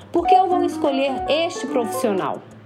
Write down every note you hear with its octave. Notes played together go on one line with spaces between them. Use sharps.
F#5
D4
D#4
F5
F#4
C#5
A4
D4
F#4
C5
D#4